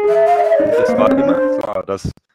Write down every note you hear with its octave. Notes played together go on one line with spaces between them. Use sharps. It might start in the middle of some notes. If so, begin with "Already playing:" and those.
Already playing: G#4
E5
F5
D#5
E5
C#5
D#4 D5
A#4
B4
C5
A#3
B3 C#5
C4
C#4
D4 C5